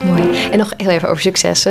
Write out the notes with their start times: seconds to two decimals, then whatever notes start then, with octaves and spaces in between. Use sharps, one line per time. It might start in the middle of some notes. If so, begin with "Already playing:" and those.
Already playing: C4
0.12 F#3 A3 C#4 F4
0.21 B3
0.34 C4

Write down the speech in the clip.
Mooi. En nog heel even over successen.